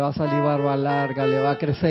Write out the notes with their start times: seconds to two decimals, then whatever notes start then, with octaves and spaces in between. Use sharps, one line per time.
0.24 E4
0.56 A4
0.88 A#4
1.20 A4